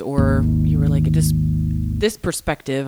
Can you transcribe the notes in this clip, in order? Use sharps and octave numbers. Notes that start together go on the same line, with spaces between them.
G#1 D#2